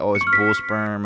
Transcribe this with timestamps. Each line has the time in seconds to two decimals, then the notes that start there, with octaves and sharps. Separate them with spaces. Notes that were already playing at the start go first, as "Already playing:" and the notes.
0.15 C#7
0.21 C#6
0.27 F6
0.33 B6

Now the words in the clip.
oh, it's bull sperm